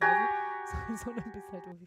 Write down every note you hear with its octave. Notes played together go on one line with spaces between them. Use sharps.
F#4 G4 G#5 A#5